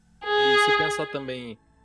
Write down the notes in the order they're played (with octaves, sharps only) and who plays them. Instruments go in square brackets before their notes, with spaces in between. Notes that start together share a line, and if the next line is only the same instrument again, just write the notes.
[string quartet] G#4